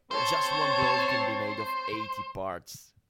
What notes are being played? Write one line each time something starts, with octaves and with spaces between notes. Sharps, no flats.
C4 C5 C#5 A5